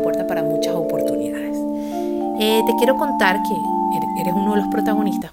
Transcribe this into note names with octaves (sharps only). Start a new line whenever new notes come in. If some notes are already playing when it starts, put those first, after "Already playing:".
Already playing: A3 D4 A4 E5
F4 A4
A#4
A3 C5
D5
D4
A3
F4 F5
G5
A3
A#5
D4 A5
F5
G3
A5
F4 G5
G3
D4 G5
A#3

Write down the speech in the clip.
puerta para muchas oportunidades. Eh, te quiero contar que eres uno de los protagonistas,